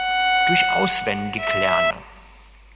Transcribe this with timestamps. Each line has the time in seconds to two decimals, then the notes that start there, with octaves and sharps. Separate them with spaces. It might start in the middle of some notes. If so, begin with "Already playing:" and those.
Already playing: F#5
1.40 E5